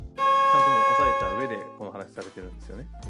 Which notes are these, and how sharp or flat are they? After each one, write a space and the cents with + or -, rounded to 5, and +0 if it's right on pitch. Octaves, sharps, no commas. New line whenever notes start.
C#5 -25 G#5 +0